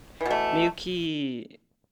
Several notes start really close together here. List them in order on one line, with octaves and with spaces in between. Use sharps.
E3 B2 A3